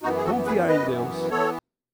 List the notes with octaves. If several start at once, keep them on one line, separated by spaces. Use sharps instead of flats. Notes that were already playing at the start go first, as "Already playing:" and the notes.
F#2 E3 B3 D#4 F#4
G#4
F#4 A4
G#4 B4
F#2 E3 B3 B4 D#5
E3 B3 A4 C#5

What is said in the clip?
confiar em Deus,